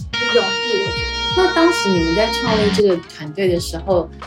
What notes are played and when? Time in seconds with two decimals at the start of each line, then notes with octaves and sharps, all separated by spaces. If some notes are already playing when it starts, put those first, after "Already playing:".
0.13 A#4
2.47 F#2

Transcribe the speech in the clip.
容易。我觉得。那当时你们在创立这个团队的时候，